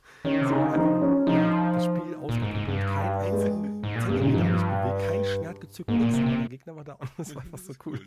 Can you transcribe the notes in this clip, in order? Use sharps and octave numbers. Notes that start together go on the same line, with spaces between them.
D#3 C#4
C3
C#3 D#4
D#3
F3 D#4
C#4
F3 D#4
A#2
G#2
G#2
G2
G#3
G#2
A#2
G2 C3
A#2 C#3
D#3
G2 F3
G#2 A#3
A#2
C3
C3